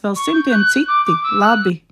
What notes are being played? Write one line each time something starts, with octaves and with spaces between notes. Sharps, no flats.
C#6
G6
F#6
D6
D6
E6
F#6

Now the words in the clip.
vēl simtiem citi labi